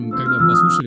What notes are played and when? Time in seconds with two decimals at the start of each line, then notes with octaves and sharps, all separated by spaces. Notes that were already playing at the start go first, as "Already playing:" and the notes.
Already playing: F3 A3 D4 F4
0.11 C4 E6
0.26 F6
0.39 F3 E6
0.52 D#6